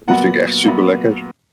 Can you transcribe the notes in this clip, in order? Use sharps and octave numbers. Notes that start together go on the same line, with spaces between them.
A#2 F#3 B3 F#5
A#2 F#3 B3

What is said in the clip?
Dat vind ik echt super lekker.